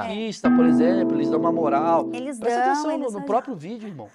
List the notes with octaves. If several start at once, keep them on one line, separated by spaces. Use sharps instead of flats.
C3 A3 B3 E4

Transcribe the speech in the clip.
artista, por exemplo, eles dão uma moral. Eles Presta dão, atenção no, eles no próprio vídeo, irmão.